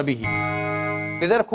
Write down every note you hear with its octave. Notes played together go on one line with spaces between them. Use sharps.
G#2 D#3 G#3 G#4 F#5 C7 C#7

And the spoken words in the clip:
به؟ لذلك